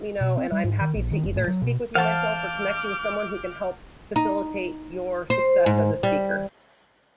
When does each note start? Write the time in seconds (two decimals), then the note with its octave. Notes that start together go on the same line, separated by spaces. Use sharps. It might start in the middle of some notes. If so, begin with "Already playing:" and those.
0.21 B2
0.37 C4
0.52 G3
0.64 G#2
0.81 D#3
0.95 A#1
1.11 D#3
1.24 F#1
1.36 A2
1.48 F#3
1.62 B2
1.95 E3 F5 F#5 A5 D6 F6 G6
4.16 D#4
5.30 C5
5.66 G#2
6.03 G3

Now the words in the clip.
me know. And I'm happy to either speak with you myself or connect you with someone who can help facilitate your success as a speaker.